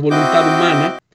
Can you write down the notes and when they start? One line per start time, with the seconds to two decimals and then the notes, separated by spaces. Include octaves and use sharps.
0.10 C4 E4 F#4 D#5 D6 G6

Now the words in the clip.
voluntad humana,